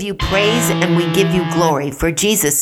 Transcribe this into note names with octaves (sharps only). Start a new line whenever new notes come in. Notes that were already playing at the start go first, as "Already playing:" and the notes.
E3 C6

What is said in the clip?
you praise and we give you glory for Jesus'